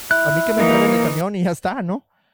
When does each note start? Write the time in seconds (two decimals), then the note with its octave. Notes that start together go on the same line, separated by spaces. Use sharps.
0.11 E4 F#6
0.57 E3 A#3 D#4